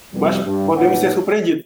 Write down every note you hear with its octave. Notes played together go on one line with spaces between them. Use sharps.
C2 F2 B2 G3
G2
F#1 A#2 D#4 B4 C#5 F#5